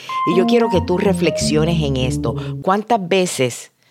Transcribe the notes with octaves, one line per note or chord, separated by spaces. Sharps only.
C6
A#3
A#5
F2
F3
D#5
D2
D3
C#3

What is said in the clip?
Y yo quiero que tú reflexiones en esto. ¿Cuántas veces